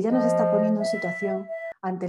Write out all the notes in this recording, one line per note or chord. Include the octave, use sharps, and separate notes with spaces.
F3 D#5
E5
E5